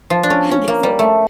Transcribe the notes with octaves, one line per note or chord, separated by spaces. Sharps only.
F3
D4
C#4
C#4
A#3
G3
A3